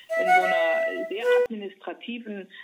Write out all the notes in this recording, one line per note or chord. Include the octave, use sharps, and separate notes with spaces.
E5
F#5
E5
B4